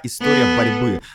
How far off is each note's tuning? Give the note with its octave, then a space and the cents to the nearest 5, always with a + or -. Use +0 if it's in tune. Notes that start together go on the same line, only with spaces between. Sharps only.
B3 +0 A4 -25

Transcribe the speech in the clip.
история борьбы.